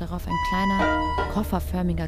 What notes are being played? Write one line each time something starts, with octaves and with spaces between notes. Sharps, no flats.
B5
D#4 A#4 F5
D3 A#4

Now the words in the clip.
darauf ein kleiner, kofferförmiger